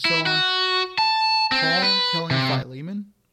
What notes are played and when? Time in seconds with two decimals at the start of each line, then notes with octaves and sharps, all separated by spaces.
0.05 E4
0.26 F#4
0.98 A5
1.52 C4
1.82 B4
2.31 C3